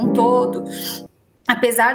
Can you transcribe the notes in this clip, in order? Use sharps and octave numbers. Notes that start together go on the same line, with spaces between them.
E3 G3 A#3 C#4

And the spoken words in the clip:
um todo, apesar